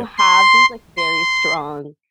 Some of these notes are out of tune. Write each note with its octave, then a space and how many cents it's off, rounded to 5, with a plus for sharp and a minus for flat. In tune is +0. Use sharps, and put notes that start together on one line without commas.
C6 +0
C6 -10